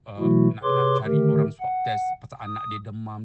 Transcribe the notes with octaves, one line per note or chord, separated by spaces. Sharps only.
B2 E3 F#3 A3 E4 F#4
C3 G#4 B4 C#5 C6 D6
D3 D#3 A3 G4 A#4
F#5
D#6